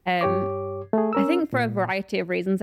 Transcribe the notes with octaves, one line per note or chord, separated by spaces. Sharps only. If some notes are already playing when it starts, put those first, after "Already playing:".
G2 G4 C#5 D6
A3 G#4
C#4 A#4 E6
A#2